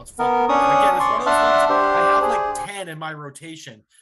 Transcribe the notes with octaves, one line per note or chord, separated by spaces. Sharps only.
B3 A#4
C#4 D4 C#6 D#6
D5 C6 C#6
D4 E5 F#5 A5 C6 F6
D4 G4 C5
G#4